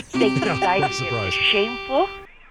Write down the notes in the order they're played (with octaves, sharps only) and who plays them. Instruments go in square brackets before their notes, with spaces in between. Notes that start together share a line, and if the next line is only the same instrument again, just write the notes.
[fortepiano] C3 [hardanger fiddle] G4